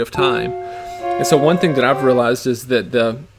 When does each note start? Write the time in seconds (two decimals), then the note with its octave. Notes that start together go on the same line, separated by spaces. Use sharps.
0.15 F#4 F5 A5
1.00 F4 C#5
1.55 C5
1.86 G4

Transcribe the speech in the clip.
of time. And so one thing that I've realized is that the